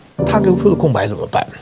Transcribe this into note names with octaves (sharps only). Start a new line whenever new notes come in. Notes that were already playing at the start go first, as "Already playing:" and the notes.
E2 C#3 E3 G3 A#3 D5